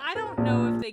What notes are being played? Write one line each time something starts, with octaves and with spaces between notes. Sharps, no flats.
A#4
A#1